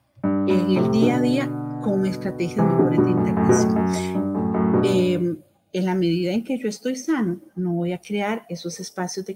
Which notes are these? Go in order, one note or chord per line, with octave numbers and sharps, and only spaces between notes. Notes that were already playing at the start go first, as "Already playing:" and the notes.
G2
G2
A2 C3
B2 D3
C3 E3
B2 D3
G2 B2
F#2 A2
F#2 A2
B2
F#2 A2
F#2
F#2
G2
F#2 A2
F#2 A2
G2 B2
G2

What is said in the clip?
en el día a día con estrategias mejores de intervención. En la medida en que yo estoy sano, no voy a crear esos espacios de